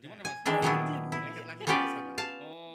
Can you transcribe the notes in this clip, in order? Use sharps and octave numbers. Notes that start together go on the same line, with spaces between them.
G#5
D#3 E3 G#3 D4 E4
A#2 D#3 F#3 B3 D4 E4
E4
B3 C#4 F4 G4 B4 D5
F5 A5